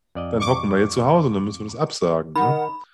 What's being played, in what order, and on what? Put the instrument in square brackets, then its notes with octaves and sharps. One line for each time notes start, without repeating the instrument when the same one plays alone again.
[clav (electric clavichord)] F2 D5 D#5
[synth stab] C#6 D6
[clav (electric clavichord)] D#3 [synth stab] D#4 [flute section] A#4 F#5 [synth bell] B5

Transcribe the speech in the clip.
dann hocken wir jetzt zu Hause und dann müssen wir das absagen. Ne?